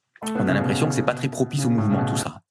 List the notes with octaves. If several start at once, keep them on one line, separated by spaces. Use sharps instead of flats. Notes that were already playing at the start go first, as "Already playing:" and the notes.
A3
B3
C#3
B2
C#3
A2
C#3
B2